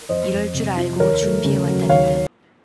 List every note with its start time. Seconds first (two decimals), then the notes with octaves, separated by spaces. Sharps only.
0.09 F2 C5 D#5
0.32 F2
0.54 C3
0.77 F3
0.99 D#2 A#4 C#5
1.22 A3
1.45 C#3
1.68 F#3
1.89 D#2 C#5 F5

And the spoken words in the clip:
이럴 줄 알고 준비해 왔다는 듯